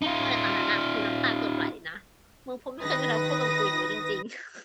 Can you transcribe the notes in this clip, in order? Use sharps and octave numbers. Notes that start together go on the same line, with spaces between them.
D#4 F4
D#3 B4 D#6 A#6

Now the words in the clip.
เมื่อในตอนนั้นนะกูน้ำตาเกือบไหลเลยนะมึงผมไม่เคยมีใครพูดกับกูอย่างนี้จริง